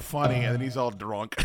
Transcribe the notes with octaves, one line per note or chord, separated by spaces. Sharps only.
B2